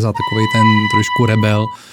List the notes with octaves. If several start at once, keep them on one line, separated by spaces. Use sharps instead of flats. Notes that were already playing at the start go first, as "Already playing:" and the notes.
A#5
B5